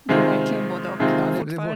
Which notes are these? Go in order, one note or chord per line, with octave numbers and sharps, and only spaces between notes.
C3 D#3 G#3 C4 F4
C3 D#3 G#3 C4 F4